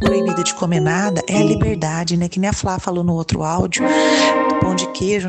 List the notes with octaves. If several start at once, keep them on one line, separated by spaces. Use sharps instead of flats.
A3 G4 C5 C#5
G#5 E6
F#4
B4
D#3 D#4 E4 G#4 D#5
C4 D4 D#4 A#4 C5